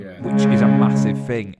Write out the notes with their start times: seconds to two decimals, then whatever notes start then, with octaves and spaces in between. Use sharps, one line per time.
0.24 C#3 G#3